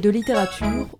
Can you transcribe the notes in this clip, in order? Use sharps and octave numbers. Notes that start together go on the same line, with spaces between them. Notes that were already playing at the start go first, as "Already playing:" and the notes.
A#6
C#5 F#5 E6 G#6
D2 G#3 E4 G#4 D7